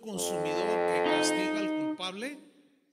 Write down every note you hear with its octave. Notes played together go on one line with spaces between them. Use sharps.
F2
D#4